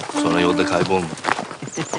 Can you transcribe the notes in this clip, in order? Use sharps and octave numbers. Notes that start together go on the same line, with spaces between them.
D4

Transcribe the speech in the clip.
Sonra yolda kaybolma.